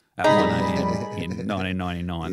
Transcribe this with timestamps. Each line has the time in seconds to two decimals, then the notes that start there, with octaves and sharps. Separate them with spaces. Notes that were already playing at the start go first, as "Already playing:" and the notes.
0.24 G3 D#4 G#4 B5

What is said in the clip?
at 1 a.m. in 1999.